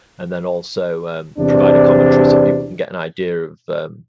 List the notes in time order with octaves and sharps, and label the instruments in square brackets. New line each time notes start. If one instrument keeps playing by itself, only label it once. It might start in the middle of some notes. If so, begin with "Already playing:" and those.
[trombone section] E2 C3 D4